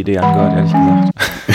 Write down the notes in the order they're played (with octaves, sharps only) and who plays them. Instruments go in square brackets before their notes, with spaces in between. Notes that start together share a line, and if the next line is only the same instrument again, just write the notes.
[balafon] E3 F#5 B5
G#3 C#4
E3
G#3 C#4
F#3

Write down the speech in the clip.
Idee angehört, ehrlich gesagt.